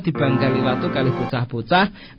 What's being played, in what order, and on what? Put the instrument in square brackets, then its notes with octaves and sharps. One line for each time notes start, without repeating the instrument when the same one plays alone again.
[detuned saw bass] E1 [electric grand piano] A#2 [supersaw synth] G3 A3 C4
[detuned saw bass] F3 [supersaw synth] C#5 G5